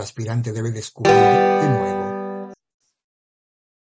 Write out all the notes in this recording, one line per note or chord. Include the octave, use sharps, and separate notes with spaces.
G3 B3